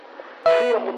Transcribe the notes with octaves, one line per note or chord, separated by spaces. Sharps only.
B4 E5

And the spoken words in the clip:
siyaqu